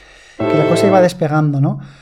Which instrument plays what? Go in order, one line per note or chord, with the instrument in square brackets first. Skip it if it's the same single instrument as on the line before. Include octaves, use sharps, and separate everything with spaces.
[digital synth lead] A2 [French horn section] D#4 G4 [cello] A4 C5 [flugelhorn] E5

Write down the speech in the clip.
que la cosa iba despegando, ¿no?